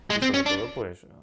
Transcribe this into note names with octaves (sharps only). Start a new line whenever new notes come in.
G#3
C4
C#4
D4